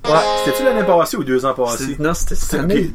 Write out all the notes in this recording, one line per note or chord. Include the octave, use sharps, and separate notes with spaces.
A#3
G#3 C4